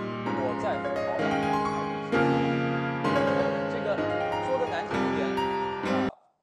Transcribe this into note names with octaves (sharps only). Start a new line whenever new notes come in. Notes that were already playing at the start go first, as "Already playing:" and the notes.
Already playing: A#2 G3 D#4 C6
G#2 F3 G#3 C#4 A#5
A#5
C6
C6
F5
C#5
D#5
D#3 G#3 C#4 F5
G5
G#5
C6
C#6
F2 C#3 F3 A#3
G2 D#3 G#3 C#4 C6
C#5
C5
C#5
G#2 F3 G#3 D#4 D#5
F5
G5
A#5
G5
G#5
F2 C3 G3
A#5
G#2 G3 C4